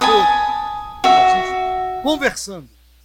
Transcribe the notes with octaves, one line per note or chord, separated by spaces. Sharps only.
G#5 A5 B5 D#6
F#4 E5